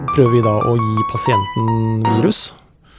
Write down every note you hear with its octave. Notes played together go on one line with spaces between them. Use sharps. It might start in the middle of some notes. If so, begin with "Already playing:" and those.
Already playing: E2
D6
C#6
C#6
D6
C#6
C#6
C#6
A#5
B5
A#5
B2 F#3 A#3 A#5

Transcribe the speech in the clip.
prøver vi da å gi pasienten virus,